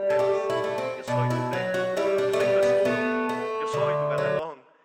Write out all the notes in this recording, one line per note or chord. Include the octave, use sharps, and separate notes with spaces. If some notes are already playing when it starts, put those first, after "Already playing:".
Already playing: G3
A4
A3 G4
E4
A3
C4
B2 D4
E4
F#3
F#4
G3 E4
D4
A3
G3 B3
B3
A3 B3
A3
D3
F#3